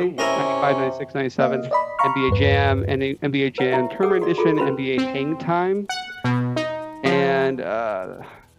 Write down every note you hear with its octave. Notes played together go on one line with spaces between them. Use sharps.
C3 C#4 E4 A#4 D#5
A#3 D#5 F5
D5 D#5 B5
F5 A#5 B5 C#6 F6
E2 G2 B4
B4 C#5 F#5
E4 G4 E5
G#4 F#5 D6 D#6
F#4 D5
F4 G#4 A4
C#4 B4 B5 C6
C4
F#5
B2
D#4
F3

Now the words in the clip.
Ooh, 95, 96, 97. NBA Jam. and NBA Jam Tournament Edition. NBA Hang Time. And uh,